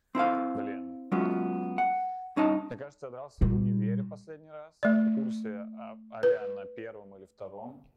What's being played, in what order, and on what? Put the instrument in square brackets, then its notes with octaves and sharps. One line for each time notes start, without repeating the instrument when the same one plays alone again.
[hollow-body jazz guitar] C4 E4 C5 F5
F#3 G#3 B3 C#4 F4
F#5
G2 C#4 D#4 D#5 A5
[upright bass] A#2 G3
[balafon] A3 D5
B4